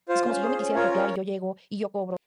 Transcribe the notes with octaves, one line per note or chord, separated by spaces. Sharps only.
F4 C5
C#4
G#4
C#4
F4 A#4 C#5
C#4